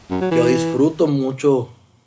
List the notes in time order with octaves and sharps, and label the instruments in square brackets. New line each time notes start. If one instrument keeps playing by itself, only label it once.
[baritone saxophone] F#2
F#3
E3